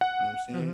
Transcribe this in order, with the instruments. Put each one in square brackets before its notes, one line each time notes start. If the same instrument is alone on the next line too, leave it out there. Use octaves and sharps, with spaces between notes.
[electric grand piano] F#5